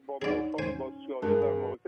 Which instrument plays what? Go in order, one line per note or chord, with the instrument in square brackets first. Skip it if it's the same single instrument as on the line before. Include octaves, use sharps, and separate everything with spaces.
[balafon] D4 D#4 F#5 [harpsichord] G#4 D5 [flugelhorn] C#5
[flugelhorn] C#4 [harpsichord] C5 G#5
[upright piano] G2 [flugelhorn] G#4 [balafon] A#4 A5